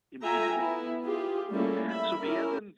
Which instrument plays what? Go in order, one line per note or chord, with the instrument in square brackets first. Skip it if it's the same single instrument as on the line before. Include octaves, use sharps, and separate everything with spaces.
[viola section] F4 A4 E5 G5 G#5 A#5
B3 E4
F4 G4 G#4
G3 A3 A#3 C#4 E4 A4
E5 B5
C#4 E4 G4 A#4